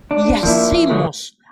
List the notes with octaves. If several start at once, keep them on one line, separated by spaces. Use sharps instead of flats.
D4
F3 A#3 E4
B2 D3 F#3 G#3 A3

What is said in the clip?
y hacemos